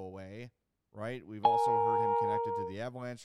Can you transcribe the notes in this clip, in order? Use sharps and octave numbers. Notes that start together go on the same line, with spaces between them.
A#4 G#5